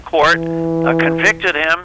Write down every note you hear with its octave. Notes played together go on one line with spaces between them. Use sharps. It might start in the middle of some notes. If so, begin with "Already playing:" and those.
E3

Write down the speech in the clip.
court uh, convicted him.